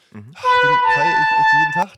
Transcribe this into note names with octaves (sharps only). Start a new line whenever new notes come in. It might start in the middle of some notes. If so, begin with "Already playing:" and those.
B4
A5